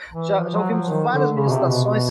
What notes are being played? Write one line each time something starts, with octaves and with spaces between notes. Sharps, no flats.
E3
F3
F#3
F3
D#3
D3
C#3
B2
C3
B2
B2